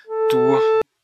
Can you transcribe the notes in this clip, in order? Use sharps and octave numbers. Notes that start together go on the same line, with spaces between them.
A4